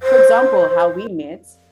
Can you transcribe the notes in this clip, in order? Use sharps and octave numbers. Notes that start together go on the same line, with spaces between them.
C5